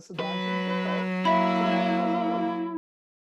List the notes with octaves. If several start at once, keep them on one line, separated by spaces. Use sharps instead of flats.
F#3 B4
A#3 E4 E5 B5